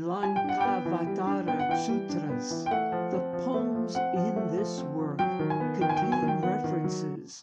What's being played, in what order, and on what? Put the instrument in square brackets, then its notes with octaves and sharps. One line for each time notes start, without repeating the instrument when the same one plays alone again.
[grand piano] G3 G#5
G5
D4 F#5
B3 G5
E3
G3
D4
B3 G5
F#5
E3 G5
G3
D4
B3
E3
G5
A3 F#5
F3
C4
F3
A3
F3
C4 F#5
F3
A3
F3
C4
F3
F#3 G5
D#3
G#5
B3
D#3 G5
G#5
G5
F#3
G#5
D#3
G5
B3 F#5
D#3
F#3